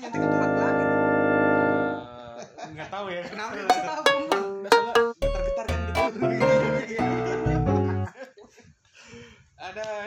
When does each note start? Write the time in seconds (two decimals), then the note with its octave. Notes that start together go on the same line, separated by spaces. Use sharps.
0.13 G#1 D#3 D4 F5 A5
3.70 F#5
4.06 C#5
4.32 G3
4.72 A#4
4.95 A#3
5.22 D#1 C#5
5.69 E2 F3
5.95 E4 F#4 G4
6.22 C3 F4 E5 F5
6.40 D2 A#4 C5 C7
6.99 B1 A4 F#5
7.45 A#1 B2 D#3
7.66 G2 C#4 F#4 G#4